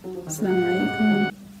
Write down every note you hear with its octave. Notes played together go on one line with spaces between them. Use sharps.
F#3
F3
D#3
C#3
G#2 C3 F#5
G#2
F#2 A#2
D#3 F#3